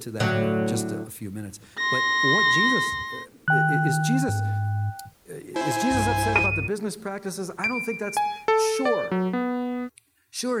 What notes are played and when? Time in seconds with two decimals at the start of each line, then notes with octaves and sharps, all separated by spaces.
0.20 A2 D3 F#3
1.78 C6 A#6
3.48 D#3 G5 F#6
4.28 G#2
5.56 E4 C5 G#5
5.91 B1 G2
6.36 D#7
7.64 D7
8.17 G#5
8.48 A4
8.85 D5
9.11 F#3
9.33 B3